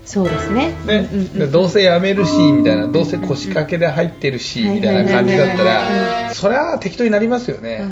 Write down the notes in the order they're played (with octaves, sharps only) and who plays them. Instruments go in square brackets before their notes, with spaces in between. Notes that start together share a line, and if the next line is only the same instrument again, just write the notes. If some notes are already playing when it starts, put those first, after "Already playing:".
[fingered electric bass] E2 D#3 E3 [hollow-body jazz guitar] E4 A4 E5
[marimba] G#2 C4 D4 D#5 B5 E6
[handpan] A#2 F3 F#3
[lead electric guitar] B3
F#4
A#3
[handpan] E5